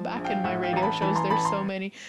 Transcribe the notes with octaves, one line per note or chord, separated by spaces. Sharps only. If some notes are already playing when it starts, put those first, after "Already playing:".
Already playing: F3
A#1
F5 G5
A2 E5 F#5
F5 G5
A1 A#5
A5 B5
E3 A5 B5
A#5 C6
A1 A5 B5
A#5 C6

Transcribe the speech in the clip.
back in my radio shows. There's so many.